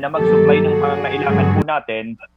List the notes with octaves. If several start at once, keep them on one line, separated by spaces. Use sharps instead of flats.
G2 D#3 F#3 A#3 G4 A4
F#4 G#4
G2 D3 F#3 A3